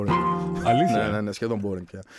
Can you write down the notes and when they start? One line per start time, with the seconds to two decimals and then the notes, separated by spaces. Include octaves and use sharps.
0.08 D#2 F3 B5 C6
0.67 F5